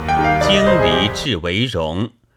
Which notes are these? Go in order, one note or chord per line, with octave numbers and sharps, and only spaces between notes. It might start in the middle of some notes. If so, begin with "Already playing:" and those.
Already playing: D#2
G5
D#3 G3
F5
C2 D5
D#5
C3 G3 C5
G#4
F2 G4